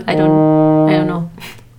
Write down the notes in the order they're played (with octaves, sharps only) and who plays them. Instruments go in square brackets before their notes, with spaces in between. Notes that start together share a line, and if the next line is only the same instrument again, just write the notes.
[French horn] D#3